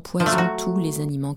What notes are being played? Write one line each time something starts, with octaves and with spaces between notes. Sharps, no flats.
F3
A3
F#3
F#4